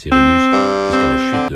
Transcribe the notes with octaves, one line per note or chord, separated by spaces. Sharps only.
C4
G2
C4
D3